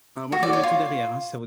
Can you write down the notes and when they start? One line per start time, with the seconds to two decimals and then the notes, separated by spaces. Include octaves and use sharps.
0.32 F#4
0.43 D5
0.53 C#5
0.63 F4